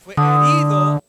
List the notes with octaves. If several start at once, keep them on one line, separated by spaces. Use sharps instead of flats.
D3 D#6